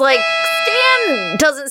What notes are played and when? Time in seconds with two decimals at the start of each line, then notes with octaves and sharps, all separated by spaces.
0.11 E5 G#5